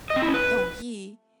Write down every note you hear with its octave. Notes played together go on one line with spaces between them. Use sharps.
D#5
C4
E4
C#4
B4